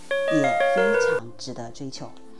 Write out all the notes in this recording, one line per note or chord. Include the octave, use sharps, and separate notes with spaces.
C#5
D#5
F5
C#5
A#4
B4